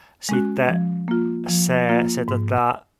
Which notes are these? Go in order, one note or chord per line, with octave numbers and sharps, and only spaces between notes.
G#3 C#4 F#4
F3
A#3 F4
F3
A#3 F4
G#2